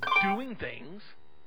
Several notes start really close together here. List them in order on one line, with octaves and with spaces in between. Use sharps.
G6 D6 C6 G5